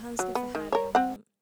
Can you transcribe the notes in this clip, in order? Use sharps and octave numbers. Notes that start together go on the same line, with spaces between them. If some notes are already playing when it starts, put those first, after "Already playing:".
F#3
B3
D#3
A#4 C#5
C4 F#5